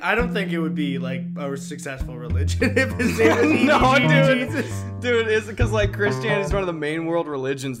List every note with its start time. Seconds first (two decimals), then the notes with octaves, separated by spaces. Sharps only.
0.19 F3
2.00 D#3
2.30 F2
2.60 G2
2.90 F2
3.20 G2
3.50 A2
3.81 C3
4.03 D#3
4.25 D3
4.48 A2
4.71 G2
5.61 A2
5.83 A2
6.06 C3
6.29 D3
6.51 D3